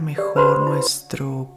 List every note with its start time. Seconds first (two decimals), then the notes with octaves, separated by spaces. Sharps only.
0.18 G4 D5
0.36 B4 C5 B5 C6
0.67 E4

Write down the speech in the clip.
mejor nuestro